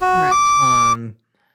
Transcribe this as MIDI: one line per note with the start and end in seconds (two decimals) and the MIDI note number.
0.01 0.31 66
0.31 0.92 86